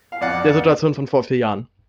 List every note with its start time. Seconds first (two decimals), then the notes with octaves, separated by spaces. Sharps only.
0.12 F5
0.21 F2 D5 F#5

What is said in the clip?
der Situation von vor vier Jahren.